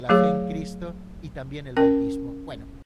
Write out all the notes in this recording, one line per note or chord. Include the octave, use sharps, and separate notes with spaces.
F#3 A3 G#4 C#5 F5
C#4 A#4 G5